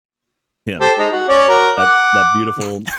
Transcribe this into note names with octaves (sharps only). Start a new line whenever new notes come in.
G4 A4 C5
G#3 D#4
F#4
C#4 C#5 D5
F#4 A#4
F#5 D6